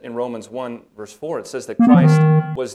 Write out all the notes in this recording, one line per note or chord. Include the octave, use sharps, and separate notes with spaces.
A#3
B3
F3
D#3